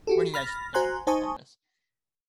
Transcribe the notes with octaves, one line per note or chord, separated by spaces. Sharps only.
F#4 G4 A4
B5 F6 A6 A#6
F#4 C5 G#5 A#5 C6 F#6
D#4 C5 G#5 A5 C#6 D#6